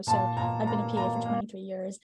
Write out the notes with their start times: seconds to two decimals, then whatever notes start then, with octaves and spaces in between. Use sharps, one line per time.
0.07 A#2 A5
0.37 A#2 A#5
0.66 A#3 A#5
0.96 A#3 A#5
1.25 A#3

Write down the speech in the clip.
So I've been a PA for 23 years.